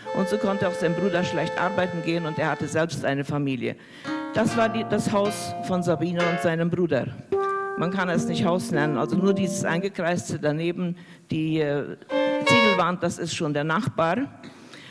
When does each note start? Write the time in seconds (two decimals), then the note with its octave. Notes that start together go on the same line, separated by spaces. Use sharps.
0.06 A4 C5 A5
4.04 C#4 D#4
4.47 A#2 A3 G4
5.25 F3 G5
6.19 G#3 F#4 A4 C#5 F5 G5
7.32 G4
8.15 A#3
8.73 F4
9.12 G3
12.10 D4 C5
12.46 A#4 C#5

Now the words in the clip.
Und so konnte auch sein Bruder schlecht arbeiten gehen und er hatte selbst eine Familie. Das war die, das Haus von Sabino und seinem Bruder. Man kann es nicht Haus nennen, also nur dieses eingekreiste daneben, die äh, Ziegelwand, das ist schon der Nachbar.